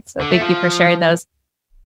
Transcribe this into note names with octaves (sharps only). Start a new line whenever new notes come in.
D3
A3
F3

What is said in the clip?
So thank you for sharing those.